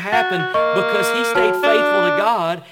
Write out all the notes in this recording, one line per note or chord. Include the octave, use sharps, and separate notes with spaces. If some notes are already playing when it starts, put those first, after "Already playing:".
F#4 F#5 A6
F#4
A#3 D#5 C#6
F#3 F#4 A5 F6
D4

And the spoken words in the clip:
happened because he stayed faithful to God